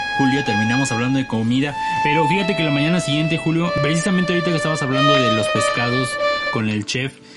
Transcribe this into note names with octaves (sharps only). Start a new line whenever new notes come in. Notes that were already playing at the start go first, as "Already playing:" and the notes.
Already playing: G#5
G#5
A5
E5
D5
D5
D#5
D5
D5